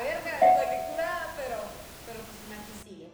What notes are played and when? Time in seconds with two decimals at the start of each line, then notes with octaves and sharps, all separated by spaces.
0.42 E5 F#5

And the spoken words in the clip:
verga, es la que curada, pero, pero pues una aquí sigue,